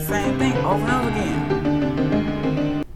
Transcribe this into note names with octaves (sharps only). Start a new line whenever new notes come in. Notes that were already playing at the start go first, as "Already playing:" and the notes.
Already playing: D#3
G2
C3 C5
C2
D3 B4
D3 G#4
C2
C2
D#2
D3
D#2 G4
D3 D4
C3 D4
D#3 C4
D2 G#3
D3
D#3 C4
D4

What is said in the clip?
same thing over and over again.